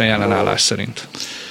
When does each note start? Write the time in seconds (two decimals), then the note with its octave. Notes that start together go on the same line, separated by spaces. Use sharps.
0.25 A#2
0.36 G#2
0.46 F#2